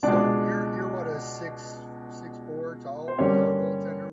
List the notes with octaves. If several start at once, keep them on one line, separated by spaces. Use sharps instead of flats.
C#2 B2 G#3 D4 D5
C5
G2 D3 G3 A#3 C#4 C#5